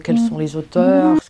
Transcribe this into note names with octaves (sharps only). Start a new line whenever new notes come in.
A#3
A#3
C4
C#4
D#4